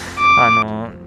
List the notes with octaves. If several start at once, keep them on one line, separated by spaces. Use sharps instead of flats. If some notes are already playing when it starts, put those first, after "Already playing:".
D6